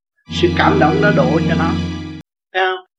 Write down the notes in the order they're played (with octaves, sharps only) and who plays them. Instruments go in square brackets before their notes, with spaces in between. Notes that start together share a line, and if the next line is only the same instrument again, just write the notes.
[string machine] F2 D#3 A#3 G#5 B5 D6